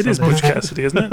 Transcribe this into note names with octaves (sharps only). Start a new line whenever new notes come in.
E3
D#3
D3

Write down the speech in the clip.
It is Sundance Butch Cassidy, isn't